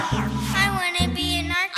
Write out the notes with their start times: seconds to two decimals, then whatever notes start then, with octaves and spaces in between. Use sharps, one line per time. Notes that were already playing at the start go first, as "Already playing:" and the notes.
0.11 C#2 C3 G#3 A3
1.00 E2 F3 A#3 B3
1.18 E2 D4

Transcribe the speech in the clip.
I want to be an architect.